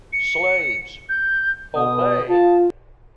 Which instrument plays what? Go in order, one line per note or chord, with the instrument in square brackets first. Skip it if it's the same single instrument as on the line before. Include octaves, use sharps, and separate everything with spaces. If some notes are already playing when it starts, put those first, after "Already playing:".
[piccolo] C#7
G6
[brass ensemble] B2 [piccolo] D#6
[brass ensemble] F4 [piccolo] A5